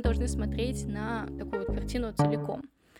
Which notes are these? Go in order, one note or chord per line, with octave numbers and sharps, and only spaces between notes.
C#2
A#4
G#1
D3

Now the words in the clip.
должны смотреть на такую вот картину целиком.